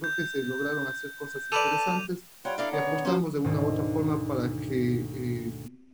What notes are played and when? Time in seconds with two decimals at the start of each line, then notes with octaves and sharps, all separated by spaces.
0.04 G6
1.52 A4 B4 D5 A5 D6 D#7 F7
2.45 G3 F4 C#5 F#5 G5
2.58 D4 E4 A4 A#4 D5 F5
2.72 B3 C#5
3.05 A#3 C#4 F#4 C5
3.44 D2 G#2 B2 D#3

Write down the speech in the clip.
creo que se lograron hacer cosas interesantes y apostamos de una u otra forma para que el